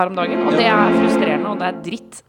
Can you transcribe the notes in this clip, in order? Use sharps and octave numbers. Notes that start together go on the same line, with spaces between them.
F3 A3 A#3 C4 C#4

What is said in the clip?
her om dagen. Og Ja. det er frustrerende, og det er dritt.